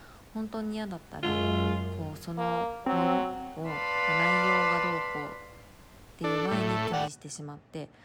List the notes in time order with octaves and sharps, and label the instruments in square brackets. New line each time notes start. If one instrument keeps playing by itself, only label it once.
[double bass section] F#2 [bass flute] G#3 [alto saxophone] F4
[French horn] A#3
[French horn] F#3 [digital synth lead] C4
[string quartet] B4 D5 F5 A5 B5 C6
[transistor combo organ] D4 [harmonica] A4
[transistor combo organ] A2
[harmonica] D5 F#5 G5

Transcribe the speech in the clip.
本当に嫌だったらこうそのものを、まあ、内容がどうこうっていう前に拒否してしまって